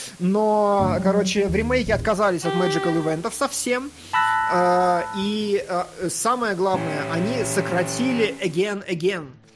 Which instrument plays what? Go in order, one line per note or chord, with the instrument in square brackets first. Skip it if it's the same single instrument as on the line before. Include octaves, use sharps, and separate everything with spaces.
[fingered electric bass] A1 G2 D3 A3
F#3 G3
G#3
D#2
E1 A#1
[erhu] G4
[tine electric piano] A5 B5 E6 F#6 A#6
[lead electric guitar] C#4 G4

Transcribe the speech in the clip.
Но, короче, в ремейке отказались от Magical ивентов совсем. Э, И э, самое главное, они сократили again again.